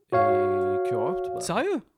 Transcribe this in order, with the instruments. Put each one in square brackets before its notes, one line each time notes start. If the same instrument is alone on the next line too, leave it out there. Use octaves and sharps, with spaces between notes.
[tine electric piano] F#4 C#5 F5